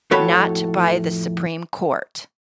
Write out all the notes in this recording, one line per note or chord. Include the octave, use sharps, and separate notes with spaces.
F2 A2 F#4 A4 C#5 B5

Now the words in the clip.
not by the Supreme Court.